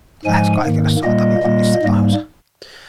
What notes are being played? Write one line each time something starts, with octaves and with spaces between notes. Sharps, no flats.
G#2 F3 G#3 G#5
G#2 D#3 A#3
A#2 G3 A#3 D#5
A#2 G3 A#3
G#2 G3 A#3